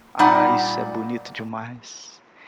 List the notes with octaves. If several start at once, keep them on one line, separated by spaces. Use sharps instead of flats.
A#2 G3 D#4 D5 F#5